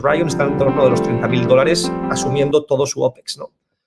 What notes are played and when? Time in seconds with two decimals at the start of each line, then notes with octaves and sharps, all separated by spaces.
0.09 D3 G3
0.29 C3 F3
0.39 A3
0.48 D3 G3
0.68 C4
0.76 A3
0.83 G3
0.91 F3 A3
1.30 F3
1.37 G3
1.45 F3 A3
1.64 F3 A3
1.84 G3 C4
2.03 G3 C4
2.22 D4 G4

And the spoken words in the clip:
Ryan está en torno de los 30 mil dólares, asumiendo todo su OPEX, ¿no?